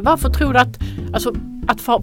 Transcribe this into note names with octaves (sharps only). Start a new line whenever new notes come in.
C#3
C#2
A2
G2
F2
F4
B3
E4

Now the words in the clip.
varför tror du att, alltså, att få,